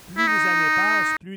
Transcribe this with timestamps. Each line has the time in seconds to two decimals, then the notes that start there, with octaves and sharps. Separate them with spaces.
0.17 E4
0.27 D#4